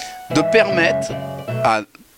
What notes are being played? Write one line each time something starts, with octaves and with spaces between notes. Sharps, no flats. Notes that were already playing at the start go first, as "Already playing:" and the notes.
Already playing: F#5
G#2 E3 G#3 E5
D5
F#2 C#3 G#3 E5
F#2 C#3 G#3 D5
D5
B2 F#3 A3 E5